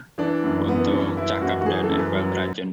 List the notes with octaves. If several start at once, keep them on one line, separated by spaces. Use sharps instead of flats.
E3 D4
F#2
E3 B3
D4
F#2 C#4
E3 E4
F#2 F#4
F#4
E3 G#4
A4
F#2
B4
F#3